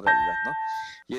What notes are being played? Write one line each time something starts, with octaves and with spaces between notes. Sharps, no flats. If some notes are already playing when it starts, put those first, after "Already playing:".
A5 G6 A#6